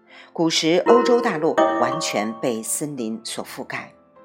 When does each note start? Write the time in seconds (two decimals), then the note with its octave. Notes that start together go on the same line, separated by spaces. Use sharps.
0.86 E4 F#4 A#4 C5 C6
1.58 E4 C#5 D#5 G5 D6 D#6
1.92 C#6